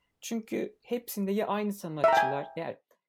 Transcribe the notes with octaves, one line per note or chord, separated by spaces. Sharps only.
E5 G5 G#5 A#5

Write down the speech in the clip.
Çünkü hepsinde ya aynı sanatçılar eğer